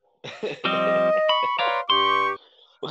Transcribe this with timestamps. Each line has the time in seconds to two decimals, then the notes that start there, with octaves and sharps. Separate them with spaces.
0.65 F3 G3 C4 D#5
1.29 B5 C#6
1.59 B4 C#5 D5 F5 A#5 C6
1.90 G2 G4 C6 C#6